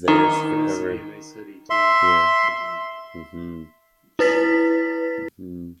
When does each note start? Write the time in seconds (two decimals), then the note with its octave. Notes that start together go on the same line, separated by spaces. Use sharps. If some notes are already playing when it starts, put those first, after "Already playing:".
0.08 D#3
1.70 E5 C6
4.19 E4 B4 A6 B6